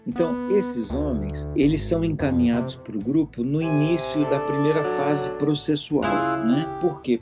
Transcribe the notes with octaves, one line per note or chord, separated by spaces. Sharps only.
B3
D2
G#1
F2
C3
C3 G#5
D4 A4
F#3
C#3 E4 F4 G#4 F5 F#6
G4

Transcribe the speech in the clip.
Então, esses homens, eles são encaminhados para o grupo no início início da primeira fase processual, né? Por quê?